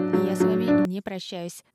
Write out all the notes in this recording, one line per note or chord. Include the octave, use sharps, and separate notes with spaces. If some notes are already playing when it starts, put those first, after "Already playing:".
Already playing: F#3 D4
F#3
F#3
D4